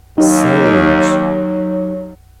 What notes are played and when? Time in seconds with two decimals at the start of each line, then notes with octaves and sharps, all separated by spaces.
0.18 D#2 F#3 D#4 G4